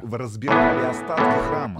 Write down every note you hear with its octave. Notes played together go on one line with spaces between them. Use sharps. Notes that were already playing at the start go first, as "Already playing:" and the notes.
A2 E3 B3
A2 E3 B3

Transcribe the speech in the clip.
в- разбирали остатки храма.